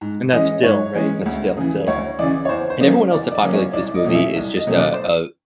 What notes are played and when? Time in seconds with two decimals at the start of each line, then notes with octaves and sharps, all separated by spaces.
0.01 G#2
0.33 E3 G#3 C#4 D#5
0.63 G#2 C#5
0.95 E3 G#3 C#4
1.26 D2
1.57 C#3 E3
1.87 D2 C#5
2.19 C#3 E3 D5
2.45 C#5
2.49 E2 C5
2.70 C5
2.81 C#3 F#3 A#3 C#4
3.11 E2 D5
3.32 D5
3.43 C#3 F#3 A#3 C#4
3.53 C#5
3.73 C2 D5
3.94 D#5
4.05 B2 F#3 A3 C#4
4.15 E5
4.36 C2
4.56 D#5
4.67 B2 F#3 A3 C#4
4.77 D5
4.93 C5